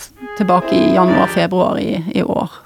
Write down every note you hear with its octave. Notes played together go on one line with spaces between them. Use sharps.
G#4
C4 E4 C5
F2 D#3 D4 G4 D5 A#5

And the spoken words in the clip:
tilbake i januar-februar i, i år.